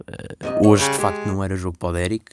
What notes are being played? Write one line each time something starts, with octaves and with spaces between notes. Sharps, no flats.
G#2 C3 D#5
C#5
C#3 G3 G5
G#3 G4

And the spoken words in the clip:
uh, hoje, de facto, não era jogo para o Derek.